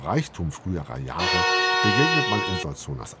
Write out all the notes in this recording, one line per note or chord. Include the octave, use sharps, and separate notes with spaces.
F#4 A#4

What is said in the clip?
Reichtum früherer Jahre begegnet man in Solzonas